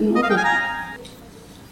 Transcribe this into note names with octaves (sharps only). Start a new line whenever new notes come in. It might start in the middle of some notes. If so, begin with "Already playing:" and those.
D#5
F5
G5
G#5
A#5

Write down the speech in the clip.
in Europa.